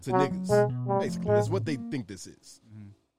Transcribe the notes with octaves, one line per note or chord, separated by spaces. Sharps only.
F#3 B3
F#3
B2 G#3
B2
G3 A3
F3
A2 G#3
C#4
A#3